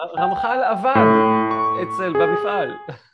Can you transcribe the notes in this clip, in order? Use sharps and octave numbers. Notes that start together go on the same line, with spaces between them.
G5
A2
C#6
G#4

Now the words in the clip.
רמח"ל עבד אצל, במפעל.